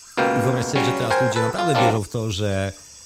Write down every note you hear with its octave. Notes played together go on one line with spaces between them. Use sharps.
C#2 B2 A#3 F5 G5
C#3 F#3 G3 C#4
A#4 C5 G5 G#5
A4 B4
F4
F#3 G3 A#3 C4 D4 F4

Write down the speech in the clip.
i wyobraź sobie, że teraz ludzie naprawdę wierzą w to, że